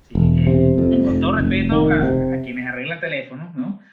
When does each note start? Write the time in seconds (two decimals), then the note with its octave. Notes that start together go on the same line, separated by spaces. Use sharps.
0.15 E1
0.47 C3
0.78 F2
1.09 F1
1.40 F1
1.72 D#3
2.03 C3